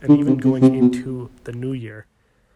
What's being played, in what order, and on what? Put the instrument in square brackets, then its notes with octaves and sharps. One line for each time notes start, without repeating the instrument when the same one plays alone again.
[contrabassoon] D3
C3
C3
C3
B2